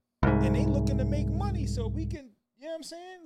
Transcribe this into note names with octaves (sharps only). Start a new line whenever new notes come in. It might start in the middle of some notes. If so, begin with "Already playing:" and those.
C2 G#2